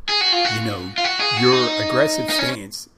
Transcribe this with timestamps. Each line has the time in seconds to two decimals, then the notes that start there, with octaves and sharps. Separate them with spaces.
0.09 G#4
0.21 F#4
0.32 F4
0.45 F#4
0.98 F4
1.04 F#4
1.20 G#4
1.37 F#4
1.52 D#4
2.30 D#4
2.39 C#4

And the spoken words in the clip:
you know, your aggressive stance